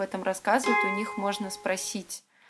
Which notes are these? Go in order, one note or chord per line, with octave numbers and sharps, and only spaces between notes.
G#4 C6